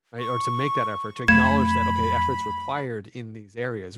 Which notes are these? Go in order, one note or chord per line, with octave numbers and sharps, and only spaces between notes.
C#6
F2 F#3 A3 B5 G#6 E7